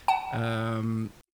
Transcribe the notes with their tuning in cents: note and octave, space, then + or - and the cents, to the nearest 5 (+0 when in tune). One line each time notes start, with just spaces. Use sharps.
F#5 +40 A5 +0